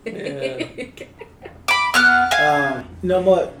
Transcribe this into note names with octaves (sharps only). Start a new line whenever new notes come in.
B5 D6
B3 F6 F#6
F5 G#5